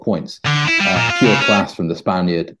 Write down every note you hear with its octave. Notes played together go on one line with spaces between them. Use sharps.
D3
E4
G3
A#2
F4
C#3
C#4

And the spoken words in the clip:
points. Uh, pure class from the Spaniard.